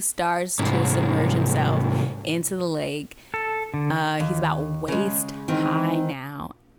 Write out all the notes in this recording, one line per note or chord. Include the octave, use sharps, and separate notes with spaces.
C2 G#2
A4
D3
D#2
C#3 G#3
D#3 E3 C4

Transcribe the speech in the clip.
starts to submerge himself into the lake. Uh, he's about waist high now,